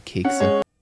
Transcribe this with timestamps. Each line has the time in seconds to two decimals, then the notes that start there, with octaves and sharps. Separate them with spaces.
0.24 C#4 F#5
0.40 G#3 C#5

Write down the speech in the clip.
Kekse.